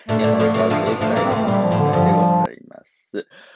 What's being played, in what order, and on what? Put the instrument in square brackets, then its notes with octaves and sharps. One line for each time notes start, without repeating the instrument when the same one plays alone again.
[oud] A#2 D3 [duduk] A3
[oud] A#2 D3
D3 F3
C3 E3
D3 F3
C3 E3
[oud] D3 F3 [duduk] A3
[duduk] A#3
[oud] C3 E3
[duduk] C4
[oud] C3
[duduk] A3
[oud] A#2 [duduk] G3
[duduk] F3
[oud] A2
[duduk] D3
[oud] G2 [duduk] F3